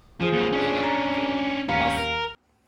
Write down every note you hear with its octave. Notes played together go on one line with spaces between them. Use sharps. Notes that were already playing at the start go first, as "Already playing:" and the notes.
F3 F4 G#4 C5
D#2 F#3
C#4 D4
A#5
D#2 B3 C#4 F5 A#5
A#4